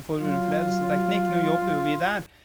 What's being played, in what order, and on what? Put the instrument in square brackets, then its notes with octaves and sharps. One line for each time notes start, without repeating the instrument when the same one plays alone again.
[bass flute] F#3 [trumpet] F4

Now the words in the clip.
i Forbundet for ledelse og teknikk. Nå jobber jo vi der,